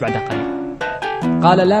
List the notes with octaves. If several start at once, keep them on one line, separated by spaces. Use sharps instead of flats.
G4
C#4 D4 F4 F#4
B4 C5 D#5 E5 A5
G4 A4 G5 G#5
E3 B3 E4
C2 G2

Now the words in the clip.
بعد قليل. قال لا